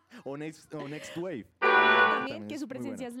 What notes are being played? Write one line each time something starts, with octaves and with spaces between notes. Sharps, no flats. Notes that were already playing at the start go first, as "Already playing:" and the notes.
F#3 A3 F#4 G4 B4